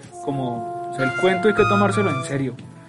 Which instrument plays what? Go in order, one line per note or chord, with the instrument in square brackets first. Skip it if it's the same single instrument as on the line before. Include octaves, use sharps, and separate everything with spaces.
[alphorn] F4
[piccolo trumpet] F5 [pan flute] F6
[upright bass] A2 F#3 [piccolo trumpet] D#6
[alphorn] E3 [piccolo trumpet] D6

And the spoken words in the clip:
como el cuento hay que tomárselo en serio.